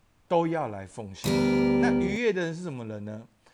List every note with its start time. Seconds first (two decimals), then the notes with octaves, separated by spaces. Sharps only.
1.24 D2 G3 B3 A#4